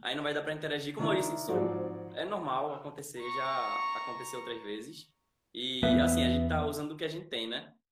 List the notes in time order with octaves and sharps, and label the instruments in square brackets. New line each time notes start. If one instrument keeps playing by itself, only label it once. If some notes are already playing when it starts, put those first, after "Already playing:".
[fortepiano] D#3 D4 E4
G#2 F3 F#3 C4 F#4 D5
[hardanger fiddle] A#5 C#6
[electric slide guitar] E2 B3 B4 E5